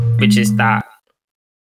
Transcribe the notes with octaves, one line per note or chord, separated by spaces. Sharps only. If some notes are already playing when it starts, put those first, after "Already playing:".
Already playing: A#2
G#3
A#2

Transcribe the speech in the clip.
which is that,